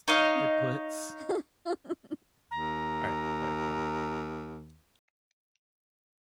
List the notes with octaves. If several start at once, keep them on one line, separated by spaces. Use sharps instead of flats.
D#4 C#5 D#5 F5
D#2 A#5